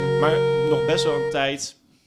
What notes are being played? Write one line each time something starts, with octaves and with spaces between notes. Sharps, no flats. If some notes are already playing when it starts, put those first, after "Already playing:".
Already playing: C#3 F#3 C#4 A#4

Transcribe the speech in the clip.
Maar nog best wel een tijd